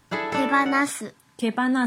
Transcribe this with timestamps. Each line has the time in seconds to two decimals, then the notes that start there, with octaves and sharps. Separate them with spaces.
0.11 D4 E4 G#4 A4
0.32 D4 A4
0.66 F#5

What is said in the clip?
手放。手放。